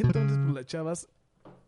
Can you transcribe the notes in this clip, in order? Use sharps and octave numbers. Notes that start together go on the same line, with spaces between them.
B2
F3
C#3